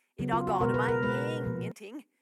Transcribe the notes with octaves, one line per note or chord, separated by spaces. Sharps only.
C#3 F#3 B3
F4
F#4
B2 G#3 B3 A#4
B4
A#4
B2 G#3 B3 B4
A#2 F3 G#3 B3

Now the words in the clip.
I dag ga du meg ingenting.